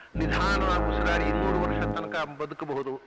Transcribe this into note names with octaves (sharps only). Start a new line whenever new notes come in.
A1 G#2